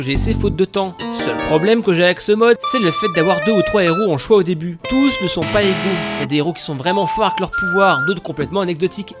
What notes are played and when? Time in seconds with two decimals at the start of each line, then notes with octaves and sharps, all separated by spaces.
0.15 F#1
0.99 A#3 A#5 B5
1.19 D#4 G4 A#4 D5
1.39 C#5
2.64 D6
3.14 D5
3.42 D#5
3.87 E6
4.85 C5
5.42 G#2 E4
5.63 G#3 E4
6.86 A5
7.53 F6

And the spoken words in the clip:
j'ai laissé faute de temps. Seul problème que j'ai avec ce mode, c'est le fait d'avoir deux ou trois héros en choix au début. Tous ne sont pas égaux. Il y a des héros qui sont vraiment forts avec leur pouvoir, d'autres complètement anecdotiques,